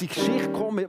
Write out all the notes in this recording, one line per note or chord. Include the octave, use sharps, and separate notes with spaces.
D#3 G3 C#4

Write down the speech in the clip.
die Geschichte gekommen,